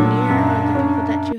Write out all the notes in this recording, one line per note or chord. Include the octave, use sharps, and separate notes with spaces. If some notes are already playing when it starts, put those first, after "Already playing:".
Already playing: A#2 F#3 D4
F#2
C#4